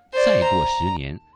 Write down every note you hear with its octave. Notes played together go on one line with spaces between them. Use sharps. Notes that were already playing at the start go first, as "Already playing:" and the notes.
C5 D5
A#5